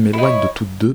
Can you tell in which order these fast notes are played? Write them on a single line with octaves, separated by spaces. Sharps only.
E4 D#4 C#5